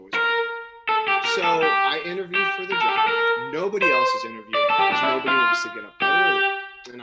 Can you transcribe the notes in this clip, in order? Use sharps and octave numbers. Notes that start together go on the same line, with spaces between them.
A#4
A4
G4
A#4
A4
G4
G4
A#4
A4
G4
A4
A#4
C5
D5
A4
G4
D4
E4
F4
G4